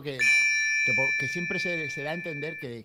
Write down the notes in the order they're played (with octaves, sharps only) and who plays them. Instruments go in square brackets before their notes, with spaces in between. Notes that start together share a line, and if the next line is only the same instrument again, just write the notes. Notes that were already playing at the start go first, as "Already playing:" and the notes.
[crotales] A6 D7 D#7